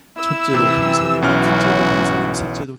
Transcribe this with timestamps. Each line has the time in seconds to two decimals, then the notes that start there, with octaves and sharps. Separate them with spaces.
0.17 E4 E6
0.54 C3 E3 G4
1.22 B1 F#3 C#4 F#4 F6